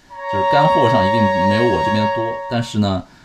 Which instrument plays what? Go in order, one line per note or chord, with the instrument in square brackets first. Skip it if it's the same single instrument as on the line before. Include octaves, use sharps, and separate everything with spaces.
[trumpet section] C#5 A#5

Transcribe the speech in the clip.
就是干货上一定没有我这边多。但是呢，